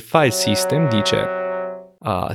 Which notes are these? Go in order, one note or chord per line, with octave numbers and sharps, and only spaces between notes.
C3 F#3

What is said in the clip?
file system dice al